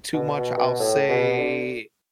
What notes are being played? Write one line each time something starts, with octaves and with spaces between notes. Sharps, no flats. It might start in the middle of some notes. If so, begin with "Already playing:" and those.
B2
B2
B2
A2
B2
D3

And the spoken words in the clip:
too much. I'll say